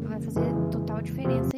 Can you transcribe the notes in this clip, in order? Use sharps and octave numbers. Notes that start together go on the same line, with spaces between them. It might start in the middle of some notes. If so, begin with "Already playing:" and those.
Already playing: F2 C#3 E3 G#3 A#3 C#4
F2 C#3 E3 G#3
E2 C3 F3 C4